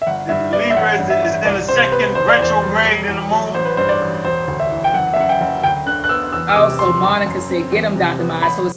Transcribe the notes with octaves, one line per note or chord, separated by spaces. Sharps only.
E5
G1 F#5
G2 E5
B3 D5
E5
A1 F#5
G2
E5
A1
C2 D5
C3 C5
B3 B4
E1 C5
D5
E2 C5
G3
E1
E2
F#3
A1 C5
B4
G2 C5
D5
A1
E1 C5
D2
E5
E3
G5
F#1 F#5
E5
F#2 F#5
G5
F#1
D2 G5
D3 F#6
F#6
B3 E6
E2 E6
E6
C3 D6
E2 C6
F#1
F#2
C4
E2
C3
B3
A1 B5